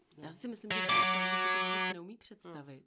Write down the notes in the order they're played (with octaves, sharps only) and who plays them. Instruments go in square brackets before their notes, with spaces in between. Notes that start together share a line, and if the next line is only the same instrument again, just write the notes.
[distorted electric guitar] F#3
[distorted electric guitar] A#2 F#3 [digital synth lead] D6
[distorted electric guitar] F#3